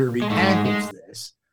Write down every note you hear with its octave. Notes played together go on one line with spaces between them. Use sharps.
G#3
G#2 A3
G#3
G#3